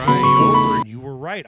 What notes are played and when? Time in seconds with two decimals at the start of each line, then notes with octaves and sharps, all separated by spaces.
0.08 C#3 F#3 B3 B5
0.23 C#6
0.39 E2 C#3 E3 A3 D#4
0.55 B5